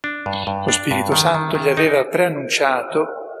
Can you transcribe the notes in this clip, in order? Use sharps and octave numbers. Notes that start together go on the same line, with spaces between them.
D4
G2
G2
D4
G2
D#3
D#3
D#3
D#4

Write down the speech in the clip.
Lo Spirito Santo gli aveva preannunciato